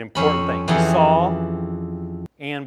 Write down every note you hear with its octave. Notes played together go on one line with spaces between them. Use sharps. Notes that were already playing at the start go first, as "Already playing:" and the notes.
F2 C#4 B5
F2 E3 F4 G4 G#4 F#5